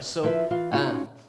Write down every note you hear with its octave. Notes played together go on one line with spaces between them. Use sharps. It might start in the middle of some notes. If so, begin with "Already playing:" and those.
F3 E4 B4 E5
E3 F4 F5
C#4 D#4 F4 F#4